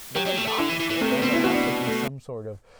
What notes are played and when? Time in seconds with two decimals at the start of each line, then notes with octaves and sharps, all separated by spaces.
0.15 F#3 G4
0.26 F#3
0.37 A3
0.47 A3
0.58 D3 E4
0.69 E3
0.80 E3
0.90 E3
1.01 C3 A3
1.12 B3
1.22 B2 C4
1.34 E4
1.44 F#4
1.54 D4
1.87 A3